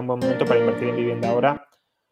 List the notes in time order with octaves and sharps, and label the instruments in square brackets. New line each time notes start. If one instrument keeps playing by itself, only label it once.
[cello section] A#2 F3 D4 A#4 D5 [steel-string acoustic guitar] C4
[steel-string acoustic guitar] A#3
[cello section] D3 A#3 D4 [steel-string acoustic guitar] G3